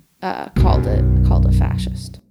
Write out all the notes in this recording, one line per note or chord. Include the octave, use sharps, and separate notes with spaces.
B1 F#2